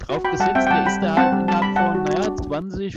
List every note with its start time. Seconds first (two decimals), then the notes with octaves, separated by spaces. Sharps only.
0.09 F#4
0.24 F#4 G5 B5
0.40 G3 F#5 A5
0.55 C4 E5 G5
0.67 G5
0.71 G3 F#5 A5
0.86 G3 G5 B5
1.02 G3
1.17 C4 F#5 A5
1.32 G3
1.48 G3 A5
1.62 G3 B5
1.76 G3 F#5 A5
1.95 F#4
2.10 F#4
2.25 D4
2.41 D4